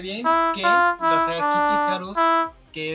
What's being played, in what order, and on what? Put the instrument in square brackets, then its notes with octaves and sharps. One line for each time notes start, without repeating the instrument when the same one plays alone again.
[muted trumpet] E4
F4
E4
D4
E4